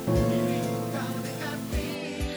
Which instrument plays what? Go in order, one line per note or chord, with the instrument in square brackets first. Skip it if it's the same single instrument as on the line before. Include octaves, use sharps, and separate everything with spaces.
[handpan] A#2 E3 A3 D#4 F4 C#5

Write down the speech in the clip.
diriku kau dekati.